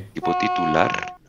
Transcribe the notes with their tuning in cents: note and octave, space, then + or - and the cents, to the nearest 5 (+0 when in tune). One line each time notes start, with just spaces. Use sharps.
F#4 -35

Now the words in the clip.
¿Tipo titular?